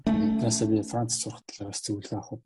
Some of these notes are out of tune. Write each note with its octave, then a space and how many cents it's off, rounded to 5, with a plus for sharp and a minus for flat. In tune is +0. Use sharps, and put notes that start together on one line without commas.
A3 +0 C#4 +30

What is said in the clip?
Тэгээд наасаа би Франц сурах талаас зөвлөгөө авах.